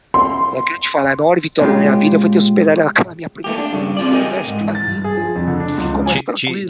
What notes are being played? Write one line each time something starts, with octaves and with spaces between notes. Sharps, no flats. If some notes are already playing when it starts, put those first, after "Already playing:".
C6
A#2 C#3 G#3 F4 G4
A3 A#3 G4
D4
G2 C#3
C4 F4 D5
A3 G4 G#4 A#4 D#5 G5
G#2
E3
A6
G2
G#4
F3
F2
D3
D4
C#2
C#3
G#5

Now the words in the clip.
É que eu te falar, a maior vitória da minha vida foi ter superado aquela minha primeira doença. O resto, para mim, ficou mais te, tranquilo.